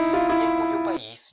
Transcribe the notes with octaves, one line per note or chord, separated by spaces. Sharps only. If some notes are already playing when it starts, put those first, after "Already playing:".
Already playing: D#4 E4
F4
E4